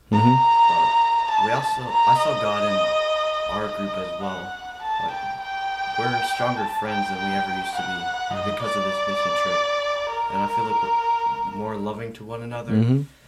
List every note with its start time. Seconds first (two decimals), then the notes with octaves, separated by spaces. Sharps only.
0.13 A#5
1.30 A5
1.60 A5
1.89 A#5
2.18 D#5
3.65 D#5
4.23 F#5
4.83 A5
5.11 G5
5.41 G5
6.58 A5
6.87 G5
7.17 G5
7.75 F#5
8.34 D#5
8.63 D5
10.10 A#4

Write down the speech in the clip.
Mm-hmm. But we also, I saw God in our group as well. Like, we're stronger friends than we ever used to be Mhm. because of this mission trip. And I feel like we're more loving to one another Mm-hmm.